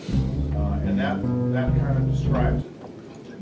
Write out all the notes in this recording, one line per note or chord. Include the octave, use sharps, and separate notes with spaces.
C2
D2
G2
B2
A#1 C3 D#3
D#1 B1 B2 D3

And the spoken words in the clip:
Uh, And that, that kind of describes it.